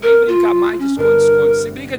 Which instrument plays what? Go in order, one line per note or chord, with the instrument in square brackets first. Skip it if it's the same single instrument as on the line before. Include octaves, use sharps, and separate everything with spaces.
[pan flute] A#4
F4
C#4
A#4